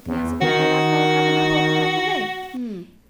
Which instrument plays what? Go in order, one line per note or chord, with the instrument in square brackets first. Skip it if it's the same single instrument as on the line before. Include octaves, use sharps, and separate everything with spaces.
[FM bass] E2
[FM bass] D#3 [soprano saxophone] F#4